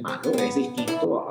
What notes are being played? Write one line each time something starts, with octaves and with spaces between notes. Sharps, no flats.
C4
B3
C4
B3
D4
E4